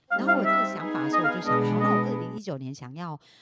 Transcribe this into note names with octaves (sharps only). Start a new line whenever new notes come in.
G3 C4 D#4 F5
F5
E5
B3 D#4 G#4
D#5
F5
B2 G#3 B3 D4 D#5
D#5